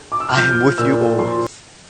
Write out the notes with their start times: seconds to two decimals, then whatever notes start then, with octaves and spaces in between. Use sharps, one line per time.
0.12 D6
0.20 E6
0.29 F6
0.37 F3 G6
0.78 A#2 E6
1.19 F3 C6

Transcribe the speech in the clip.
I am with you always